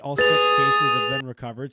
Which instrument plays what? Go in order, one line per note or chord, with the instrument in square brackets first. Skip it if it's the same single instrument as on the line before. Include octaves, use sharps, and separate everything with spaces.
[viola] G#4 [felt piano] B4 [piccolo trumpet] D#6 [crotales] A6 F7